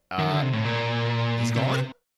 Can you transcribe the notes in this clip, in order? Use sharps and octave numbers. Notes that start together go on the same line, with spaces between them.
D#3
D3
C3
A2
A#2
C3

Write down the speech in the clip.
Uh, he's gone?